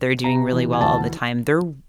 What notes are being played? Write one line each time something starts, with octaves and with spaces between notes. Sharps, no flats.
C3 A#5
E3
G#5
D2 A5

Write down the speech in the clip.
there doing really well all the time, they're